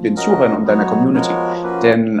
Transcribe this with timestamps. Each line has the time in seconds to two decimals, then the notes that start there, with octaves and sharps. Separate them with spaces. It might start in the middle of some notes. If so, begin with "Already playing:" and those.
Already playing: F3
0.15 C#4 F#4 A#4 D#5
0.64 F#3 B3 D#4 F#4 C#5
1.14 F3 G#3 B3 F#4 A#4 C#5
1.62 A#3 C#4 F#4 B4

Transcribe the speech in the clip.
den Zuhörern und deiner Community. Denn